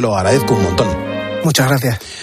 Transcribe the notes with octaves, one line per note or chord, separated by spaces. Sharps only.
G#2 G3 A#3 G4 A#4
G4 A#4
G#2 G3 A#3 C#4 A#4 C#5
C5 D#5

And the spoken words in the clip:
lo agradezco un montón. Muchas gracias.